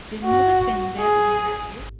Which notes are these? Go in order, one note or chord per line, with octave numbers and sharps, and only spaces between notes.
F#4
G#4